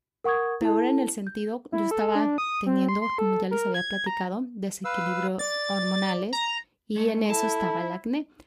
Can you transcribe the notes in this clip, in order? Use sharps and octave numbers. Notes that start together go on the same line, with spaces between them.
A#4 F#5 C#6 D#6 G#6
E4 A4 A5
G6
E4
A4
D4
D#6
C4
C6
C6
A4
A#4
G#6
A#5
B4 F5 E6
D5 A6
A#5
G#3 A3
E4 A4 A5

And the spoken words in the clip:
peor en el sentido, yo estaba teniendo, como ya les había platicado, desequilibrios hormonales y en eso estaba el acné.